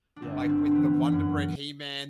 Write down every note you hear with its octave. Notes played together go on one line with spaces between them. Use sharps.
D4
G1 C4
G1
C4
G1
E3 B3 C4
E3
F#2
F#2